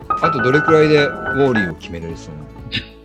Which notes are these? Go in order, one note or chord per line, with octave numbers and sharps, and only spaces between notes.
D#6
E6
F#6
F#6
E6
F#6
F#6
G#6